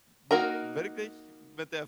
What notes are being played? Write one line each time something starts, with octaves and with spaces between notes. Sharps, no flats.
A#3 D#4 F#4 A#4 A#5